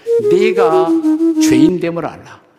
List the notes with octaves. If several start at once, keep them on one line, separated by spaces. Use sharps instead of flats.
A#4
G#4
F#4
A#4
F#4
E4
D#4
E4
D#4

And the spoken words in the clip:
내가 죄인됨을 알라.